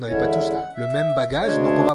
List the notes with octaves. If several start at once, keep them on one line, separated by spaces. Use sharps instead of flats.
E2 D3 G#3 C#4 E4 C#5
E5
F#5
E5
D2 C#3 G#3 D4 C#5
C#5